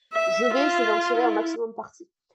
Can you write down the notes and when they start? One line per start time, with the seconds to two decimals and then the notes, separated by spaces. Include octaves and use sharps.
0.13 E5
0.53 F4
1.17 E4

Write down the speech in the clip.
je vais essayer d'en tirer un maximum de parties.